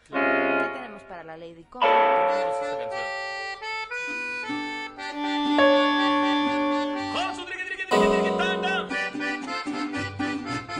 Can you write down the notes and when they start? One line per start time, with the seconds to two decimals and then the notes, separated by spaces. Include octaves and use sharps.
0.14 C3 G#3 C#4 F4
1.82 A4 C#5 D5 F5 A5 B5
5.13 D4
5.58 C#5
7.91 F#2 G#3 B3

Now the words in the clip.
Claro. ¿Qué tenemos para la Lady Coma? Tenemos esta canción. Con su triqui, triqui, triqui, triqui, tanda.